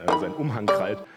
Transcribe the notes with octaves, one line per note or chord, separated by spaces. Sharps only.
D#3 D#4 B5
G3 D5